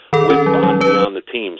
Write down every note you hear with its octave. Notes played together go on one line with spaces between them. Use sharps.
D#3 A4
C#4
F#3
F#3
F#3 B4